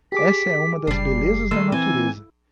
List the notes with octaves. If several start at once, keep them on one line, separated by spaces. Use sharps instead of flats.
G4 G#4 D6 B6
F#1 G3 D4 C7
D#3 G#3 A3 E6
E3 C4 G#5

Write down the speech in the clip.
Essa é uma das belezas da natureza.